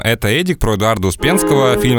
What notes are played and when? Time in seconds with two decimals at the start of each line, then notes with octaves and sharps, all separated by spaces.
1.19 F3 D#4 G#4
1.52 G#3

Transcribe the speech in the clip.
«Это Эдик» про Эдуарда Успенского, фильм